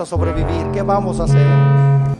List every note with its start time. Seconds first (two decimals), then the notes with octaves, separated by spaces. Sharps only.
0.16 F2
0.36 F1
1.28 C#3